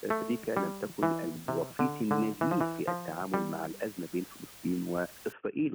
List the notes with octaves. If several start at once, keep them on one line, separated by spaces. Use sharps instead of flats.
A3
G3
E3
C3
D3
D3
E3
F3
E3
F3
G3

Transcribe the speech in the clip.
أمريكا لم تكن الوسيط النزيه في التعامل مع الأزمة بين فلسطين وإسرائيل.